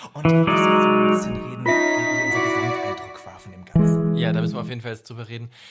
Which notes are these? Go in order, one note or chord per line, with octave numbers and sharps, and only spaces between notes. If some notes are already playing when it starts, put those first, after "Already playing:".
E3
F#3 G#3 D#4 D5
C#4 D#4 F4 E5 B6
E4 F#4 D5
E3 G#3